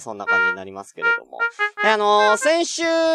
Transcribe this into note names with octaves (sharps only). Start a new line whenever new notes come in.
A#4
A#4
A#4
G#4
G#4
C5
A#4
C5